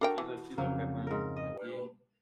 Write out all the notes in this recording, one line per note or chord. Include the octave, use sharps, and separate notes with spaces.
D4 F#4 A4 A#4 G5
E3
F2 C#3 F#3 A#3
G#2 A#4
D#5